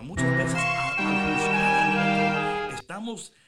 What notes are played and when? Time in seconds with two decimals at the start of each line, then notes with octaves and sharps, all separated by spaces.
0.17 C3 E3 A#6
0.55 F5 C6 C#6 E7
0.98 D#3 G3 F#4 G5
1.53 G#5
1.96 F5
2.35 G#4